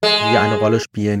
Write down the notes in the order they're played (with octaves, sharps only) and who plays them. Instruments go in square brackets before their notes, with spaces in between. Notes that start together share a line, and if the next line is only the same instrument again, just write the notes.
[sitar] G#3